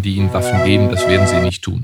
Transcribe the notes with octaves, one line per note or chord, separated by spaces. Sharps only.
B2
F#5
E5
B2 E5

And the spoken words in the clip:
die ihnen Waffen geben. Das werden sie nicht tun.